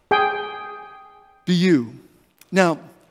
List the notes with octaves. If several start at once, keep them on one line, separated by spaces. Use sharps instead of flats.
G#4 G5 G#5